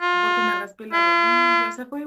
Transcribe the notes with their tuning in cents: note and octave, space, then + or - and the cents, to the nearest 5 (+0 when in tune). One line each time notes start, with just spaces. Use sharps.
F4 +25
F4 -40